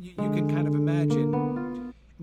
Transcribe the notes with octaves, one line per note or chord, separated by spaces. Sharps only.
D3 G#3
A#3
B3
F4